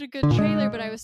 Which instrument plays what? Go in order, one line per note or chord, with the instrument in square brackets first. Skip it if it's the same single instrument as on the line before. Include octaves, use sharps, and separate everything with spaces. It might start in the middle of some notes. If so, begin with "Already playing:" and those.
[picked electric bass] D3
A#2
G#3